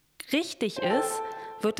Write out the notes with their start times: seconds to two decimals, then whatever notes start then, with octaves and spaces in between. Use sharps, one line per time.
0.76 C5
0.83 G5
0.90 A4